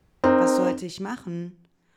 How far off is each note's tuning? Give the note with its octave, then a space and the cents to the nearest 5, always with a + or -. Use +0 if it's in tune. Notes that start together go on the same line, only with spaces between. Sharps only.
C4 +0 D#4 -30 A#4 +0